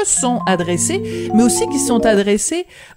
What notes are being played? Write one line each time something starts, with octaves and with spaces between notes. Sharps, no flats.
F3
C6
G#2
A#3
A4
F4
F#5
F4
A5
C#4
A#4
D#5